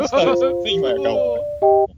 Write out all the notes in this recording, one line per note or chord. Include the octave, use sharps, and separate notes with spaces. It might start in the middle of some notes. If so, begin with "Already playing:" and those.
Already playing: F5
F4 C5
G4
D5
G4 D#5 G5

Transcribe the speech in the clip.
もちろん大スターですね今やガオブラッ